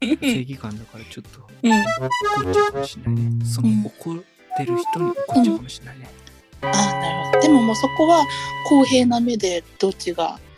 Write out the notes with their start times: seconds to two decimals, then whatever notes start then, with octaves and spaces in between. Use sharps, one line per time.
1.70 A5
1.86 E5
1.99 C3
2.11 B5
2.23 G#4
2.42 F#2
2.55 G#4
2.73 C#3
3.06 A#2
4.51 F#5
4.66 F4
4.85 A5
4.99 F4
5.16 C#5
5.29 F5
5.45 E4
6.63 C#3 G5 B5
7.33 G#4 C5 F#5